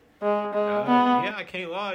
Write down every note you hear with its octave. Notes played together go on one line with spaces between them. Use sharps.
G#3
G#3
B3